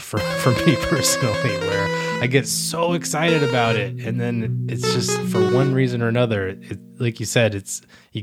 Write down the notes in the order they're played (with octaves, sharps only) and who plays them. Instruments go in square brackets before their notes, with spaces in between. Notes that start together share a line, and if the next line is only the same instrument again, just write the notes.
[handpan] E3 [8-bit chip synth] C5
[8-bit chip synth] C#5
C5
[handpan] E4 [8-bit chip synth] C#5
[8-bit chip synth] C5
C#5
[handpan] C4 [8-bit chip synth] C5
[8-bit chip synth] C#5
C5
[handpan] E3 [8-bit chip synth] C#5
[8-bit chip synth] C5
A#4
[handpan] E3 [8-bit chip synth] B4
[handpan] A3
E3
C4
[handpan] A#3 [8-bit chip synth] A#4
[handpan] B2
F#3
B2
[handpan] F#3 [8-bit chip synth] A4
[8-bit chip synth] G#4
[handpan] F#3
[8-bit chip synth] F#4
[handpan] D#4
A#3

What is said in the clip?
for, for me personally, where I get so excited about it. And then it's just for one reason or another, it, like you said, it's, it